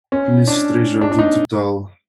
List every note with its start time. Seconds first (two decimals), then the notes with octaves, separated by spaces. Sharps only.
0.12 C#4
0.48 D4
1.01 D4
1.12 D4
1.19 D#4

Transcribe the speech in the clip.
Nesses três jogos no total.